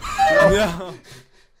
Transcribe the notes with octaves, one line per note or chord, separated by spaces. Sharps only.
G5
D#5
D5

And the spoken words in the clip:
Ja.